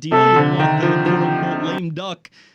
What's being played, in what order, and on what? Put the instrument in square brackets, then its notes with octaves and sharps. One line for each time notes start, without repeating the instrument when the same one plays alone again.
[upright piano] C3 [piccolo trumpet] A4
[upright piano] D3
D#3
F3
F3